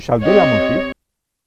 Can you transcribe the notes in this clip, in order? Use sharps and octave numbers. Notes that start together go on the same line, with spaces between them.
C4 G4 C#5 D#5